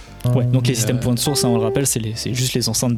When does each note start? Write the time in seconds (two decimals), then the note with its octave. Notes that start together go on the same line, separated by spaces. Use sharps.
0.25 B2
1.26 G4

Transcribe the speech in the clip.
Ouais, donc les systèmes point de source, hein, on le rappelle, c'est juste les enceintes